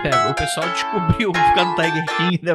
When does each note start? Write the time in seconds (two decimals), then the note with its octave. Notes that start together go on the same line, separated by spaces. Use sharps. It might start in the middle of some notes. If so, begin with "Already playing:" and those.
Already playing: F4 G#4
0.12 E5 F#5
0.37 F5 G5
0.62 C#4 E4 A4
1.34 A3 D4 F4 G#4 G#5 A#5
1.58 A5 B5
1.83 G5 A5
2.07 A#3 D4 F4 A4 G5 A5